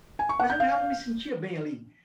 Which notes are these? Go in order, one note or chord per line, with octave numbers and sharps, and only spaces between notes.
G#5
C#6
F#5
G6
F5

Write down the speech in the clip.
Mas eu não me sentia bem ali.